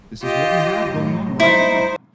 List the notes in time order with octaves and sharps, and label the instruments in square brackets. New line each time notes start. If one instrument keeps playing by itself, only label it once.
[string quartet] F4 G4 D#5
F#2 A2
[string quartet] G3 D#4 C5 [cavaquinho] E4